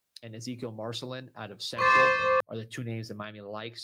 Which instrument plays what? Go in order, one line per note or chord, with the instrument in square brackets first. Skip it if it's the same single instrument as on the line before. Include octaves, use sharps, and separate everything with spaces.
[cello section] C5 [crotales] C#6 D6 A6